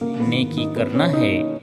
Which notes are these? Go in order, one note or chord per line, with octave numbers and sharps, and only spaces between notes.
C#3 A#3 A#4
B3 B4
G#1
G#1
D#4 D#5
B3 C#4 B4
C#4 C#5
B2
D#4 D#5
A#3
D#4 D#5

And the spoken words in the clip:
نیکی کرنا ہے۔